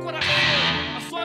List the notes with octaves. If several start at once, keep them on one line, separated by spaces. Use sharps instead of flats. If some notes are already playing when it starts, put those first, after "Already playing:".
F2
C3
E2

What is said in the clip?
coração, a sua